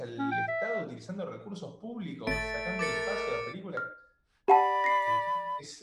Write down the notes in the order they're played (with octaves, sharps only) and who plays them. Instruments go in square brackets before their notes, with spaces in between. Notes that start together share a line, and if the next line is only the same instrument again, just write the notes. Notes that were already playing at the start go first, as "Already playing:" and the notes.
[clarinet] C#4
G5
E5
[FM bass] G#1 [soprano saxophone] A3 [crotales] A6 D7
[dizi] A#4 [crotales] D6 A6 C#7
[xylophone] F6
[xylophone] G4 F#5 A5 [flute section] D5 B5
[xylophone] A#6 C7